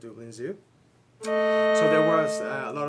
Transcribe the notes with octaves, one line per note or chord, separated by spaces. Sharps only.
A3 D#5